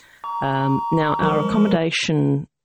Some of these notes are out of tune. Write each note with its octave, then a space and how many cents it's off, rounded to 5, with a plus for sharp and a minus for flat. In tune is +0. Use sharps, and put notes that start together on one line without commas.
A#5 +0 C#6 +40
F3 +0 G#3 -25 A#4 +0